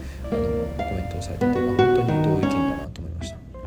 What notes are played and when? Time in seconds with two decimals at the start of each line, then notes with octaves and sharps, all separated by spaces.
0.32 A#3
0.79 F5
1.41 B3
1.55 F#4
1.79 F#4
2.08 D#3
2.43 C#4